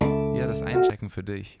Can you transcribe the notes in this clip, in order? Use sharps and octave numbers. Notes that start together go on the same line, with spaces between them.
C#2 A4 E5 D6
F#4 F5